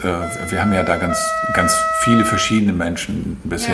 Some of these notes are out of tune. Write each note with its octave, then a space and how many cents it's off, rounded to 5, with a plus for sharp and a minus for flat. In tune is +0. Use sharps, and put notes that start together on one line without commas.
E5 +45
E5 -35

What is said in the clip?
Äh, wir haben ja da ganz, ganz viele verschiedene Menschen, bis ja.